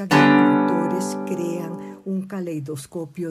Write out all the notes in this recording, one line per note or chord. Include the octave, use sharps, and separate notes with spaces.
D3 G3 B3 C#4